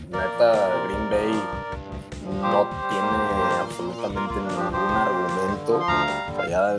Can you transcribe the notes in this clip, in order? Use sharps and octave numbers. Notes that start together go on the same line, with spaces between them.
A#3 A#4 D5
A#2
A#2
C3
C3
F3
G2
G2
G2
D2
D2
F3
A#2 G4 C5
G3
G3
A#3
G2
A#3
A#2
A#2
A#3
A#3 F4 A#4
F4
G2
D4
F3 D4 G4
F3 G4 C5
C3
A#3
G2
D3
F3
C6
D2 F5 A#5
G3
D3
F5